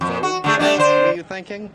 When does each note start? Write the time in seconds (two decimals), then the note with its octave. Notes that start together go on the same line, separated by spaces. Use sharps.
0.01 F2
0.23 F#4
0.44 D3 A3 G#4
0.59 G3 A3 D4
0.77 D3 C5